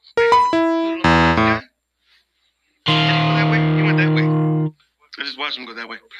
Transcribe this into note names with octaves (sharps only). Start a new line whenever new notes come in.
A#4
B5
E4
E2
A2
D#3 F4